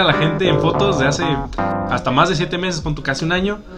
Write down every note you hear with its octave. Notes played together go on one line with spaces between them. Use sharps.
G3 G#3 D4 F#4 D5
G#1 D3
D2 B2 D3
C#3
G2 F3 C4
D#5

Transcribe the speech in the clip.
a la gente en fotos de hace hasta más de siete meses, pon tu casi un año,